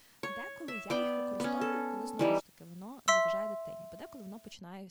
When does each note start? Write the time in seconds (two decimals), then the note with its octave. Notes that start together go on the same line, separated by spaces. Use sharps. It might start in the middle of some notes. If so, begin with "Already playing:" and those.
0.23 C#5
0.68 E5
0.90 B3 D5 G5
1.40 B3 C#4
1.61 A4
2.19 E3 G3 D#4
3.08 E5 C6 E6